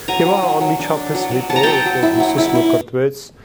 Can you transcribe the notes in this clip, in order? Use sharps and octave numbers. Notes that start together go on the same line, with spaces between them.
F#3 G#5 A#5
F#3
F#3
F#3
D4
D4
F#3
F#3
F#3 A5
A#5
F#3 G5 A5
F#3
E4
F#3
E4
E4